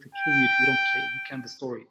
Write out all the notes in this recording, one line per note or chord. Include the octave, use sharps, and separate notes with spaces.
G5